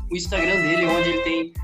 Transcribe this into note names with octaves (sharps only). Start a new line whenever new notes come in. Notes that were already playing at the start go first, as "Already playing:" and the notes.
E5
C5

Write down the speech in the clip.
o Instagram dele, onde ele tem